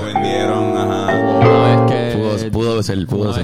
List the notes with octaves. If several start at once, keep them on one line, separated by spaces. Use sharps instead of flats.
A#3 E4 F#4 G5
A#3 C#4 G4 E5
A#2 A4 C5 F5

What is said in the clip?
lo vendieron, ajá. Hubo una vez que Pudo- pudo ser, pudo una ser.